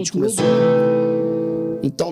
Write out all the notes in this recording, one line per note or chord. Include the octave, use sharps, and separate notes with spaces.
C3 E3 A3 D#4